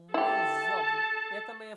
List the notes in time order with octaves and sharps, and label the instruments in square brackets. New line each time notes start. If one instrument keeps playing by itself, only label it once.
[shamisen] E4 G4 [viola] A4 A5